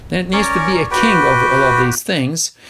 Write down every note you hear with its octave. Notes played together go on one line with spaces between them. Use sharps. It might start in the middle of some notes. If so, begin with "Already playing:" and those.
C#4 A#4 C#5 D5
F#4 G4 B4 G5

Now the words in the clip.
Then it needs to be a king over all of these things,